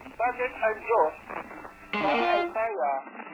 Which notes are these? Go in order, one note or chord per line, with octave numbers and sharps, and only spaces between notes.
G#3
D#3
D4
A#3
F4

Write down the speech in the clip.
bakit ang Diyos sa Isaiah